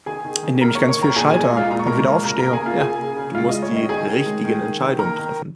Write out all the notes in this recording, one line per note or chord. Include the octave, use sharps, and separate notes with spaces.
D#3 G#4 G#5
D#3
D#3
A#3 A#4 A#5
A#3 C#5 C#6
C#5 C#6
D#3 A#4 A#5
A#2 G#4 G#5
A#2 G#4 G#5
D#5
G#3 F4 F5
A#2 A#5
C#6
A#4 A#5
G#3
A#4 A#5
A#2
C#3 A#4 A#5
A#3 A#4 A#5
G#4 G#5
A#3 F4 F5
C#3 G#4 G#5
C#3
C#3
G#3 F4 F5
D#5
G#3
C#5
D#3 D#5
D#3 G#4 G#5
D#3
G#3
D#3
D#3
D#3
A#3 A#4 A#5
D#3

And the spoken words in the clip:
Indem ich ganz viel scheiter und wieder aufstehe. Ja, du musst die richtigen Entscheidungen treffen.